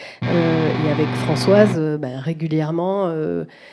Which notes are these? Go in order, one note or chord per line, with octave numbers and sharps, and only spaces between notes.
B2 G3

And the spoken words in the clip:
Euh, et avec Françoise, euh, ben, régulièrement, euh,